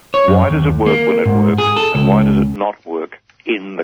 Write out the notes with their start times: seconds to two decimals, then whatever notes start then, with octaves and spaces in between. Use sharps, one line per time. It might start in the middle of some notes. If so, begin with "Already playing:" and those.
0.14 C#5
0.28 F#2
0.50 D#2
0.86 A#3
1.26 G#2
1.58 G#4
1.76 A4
1.95 C#2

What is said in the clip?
why does it work when it works, and why does it not work in the